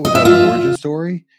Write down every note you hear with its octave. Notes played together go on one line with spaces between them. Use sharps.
D#5
E5
F4